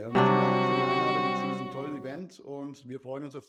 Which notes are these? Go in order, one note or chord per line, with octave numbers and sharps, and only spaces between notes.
C3 F#3 G3 C4 D4 F#4